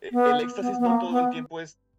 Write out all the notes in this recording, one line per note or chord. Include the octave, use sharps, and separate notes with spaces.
B3
B3
B3
A#3
B3